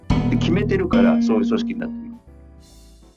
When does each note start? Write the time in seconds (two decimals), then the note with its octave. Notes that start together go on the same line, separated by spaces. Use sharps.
0.10 D#1 B3
0.93 A#3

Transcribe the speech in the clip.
で決めてるからそういう組織になっている。